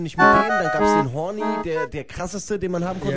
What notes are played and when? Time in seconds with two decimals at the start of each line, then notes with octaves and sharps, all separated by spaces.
0.18 G#3 C#4 F#4 F#5 A5
0.34 E5 G#5
0.49 D#5 F#5
0.64 D#5 F#5
0.79 G#3 D#4 G#4
1.40 A3 D#4 G#4
1.75 B4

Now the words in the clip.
nicht mit dem, dann gab es den Horny, der, der krasseste, den man haben konnte,